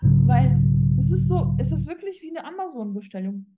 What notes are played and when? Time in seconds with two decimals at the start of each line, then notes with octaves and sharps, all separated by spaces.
0.02 B1 G#2 C#3 F#3